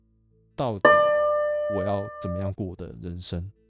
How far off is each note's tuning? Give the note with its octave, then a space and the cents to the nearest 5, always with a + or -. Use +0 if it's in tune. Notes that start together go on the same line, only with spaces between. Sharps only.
D5 +25